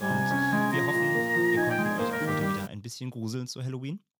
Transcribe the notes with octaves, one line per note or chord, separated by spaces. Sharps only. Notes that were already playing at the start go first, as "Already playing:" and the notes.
Already playing: G3 G#5
C3
C#4
G#3
F3 A#5
A#2
A#3
F3
D#4 G#5
G5
G#3
G#5
A#3 C5
A#4
D#3
G4
G3 G4